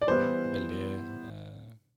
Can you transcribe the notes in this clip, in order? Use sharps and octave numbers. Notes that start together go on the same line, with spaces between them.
D5
E3 G3 B3 E4 C5